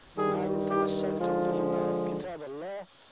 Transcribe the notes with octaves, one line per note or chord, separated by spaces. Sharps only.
G2 D#3 G3 G#4
G4
D3 F3 G#3 F4